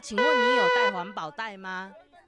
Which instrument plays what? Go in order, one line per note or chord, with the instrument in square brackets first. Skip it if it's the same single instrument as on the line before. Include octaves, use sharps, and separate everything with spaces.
[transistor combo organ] B4